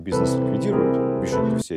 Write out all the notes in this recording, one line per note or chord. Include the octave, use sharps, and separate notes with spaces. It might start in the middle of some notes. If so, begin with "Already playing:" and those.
C3 E3 G3 C4 A4 B4
C3 E3 G3 C4 G#4 A#4
C3 E3 A3 A4 B4